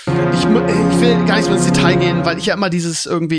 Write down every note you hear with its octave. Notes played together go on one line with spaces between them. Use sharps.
E2 C#3 F3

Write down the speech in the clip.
ich, ich will gar nicht so ins Detail gehen, weil ich ja immer dieses irgendwie,